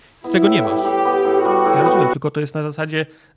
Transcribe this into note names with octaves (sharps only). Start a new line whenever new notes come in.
B3 E4
A2
G3
A2 G4
B3
A2
G3 F#4
A2
B3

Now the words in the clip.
ty tego nie masz. Ja rozumiem, tylko to jest na zasadzie.